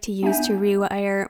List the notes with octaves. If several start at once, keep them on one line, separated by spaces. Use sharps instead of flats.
B3 D4 D#4 E5 G#5 G6